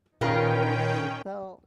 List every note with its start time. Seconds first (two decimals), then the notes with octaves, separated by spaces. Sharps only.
0.21 A#2 D#3 C#4 F4 A#4 B4 G5